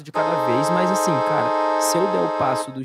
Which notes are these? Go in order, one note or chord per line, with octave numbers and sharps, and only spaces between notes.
D#4 G#4 A4 C5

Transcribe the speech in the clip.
de cada vez, mas assim, cara, se eu der o passo do